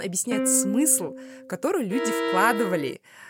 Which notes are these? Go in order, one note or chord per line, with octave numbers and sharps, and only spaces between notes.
C4
E4 A#4